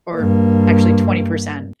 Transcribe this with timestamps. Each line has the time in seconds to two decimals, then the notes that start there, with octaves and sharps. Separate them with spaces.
0.16 G2 A#3